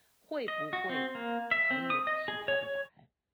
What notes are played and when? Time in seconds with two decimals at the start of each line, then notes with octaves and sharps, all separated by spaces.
0.48 D#5
0.73 F#4
0.89 C4
1.15 A#3
1.51 E5
1.71 C4
1.90 D#6
2.07 D#5
2.28 G#4
2.48 C#5
2.62 C#5